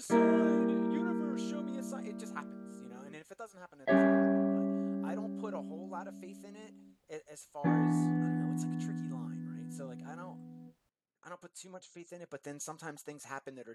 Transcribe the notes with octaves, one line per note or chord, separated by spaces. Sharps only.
G3 A#3 E4 A#4
G3 C#4 G4 C#5 E5
E3 B3 D4 F#4